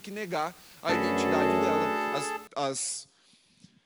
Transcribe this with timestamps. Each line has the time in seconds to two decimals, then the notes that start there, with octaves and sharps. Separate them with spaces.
0.89 F#2 A3 D4 F#4 G#4 A4 B4 A5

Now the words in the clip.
que negar a identidade dela, as, as,